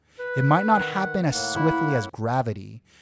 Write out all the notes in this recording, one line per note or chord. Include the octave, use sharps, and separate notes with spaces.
B4
D#3 F#5
A2 A#3 F#5
E4